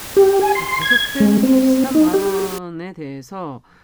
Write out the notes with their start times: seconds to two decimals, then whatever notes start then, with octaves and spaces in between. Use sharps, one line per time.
0.17 G4
0.41 G#5
0.55 C6
0.82 G#6
1.20 G#3
1.43 C4
1.94 D#4
2.14 G4